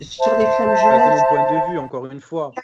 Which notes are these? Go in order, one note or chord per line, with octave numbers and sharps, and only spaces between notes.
C5 E5 A5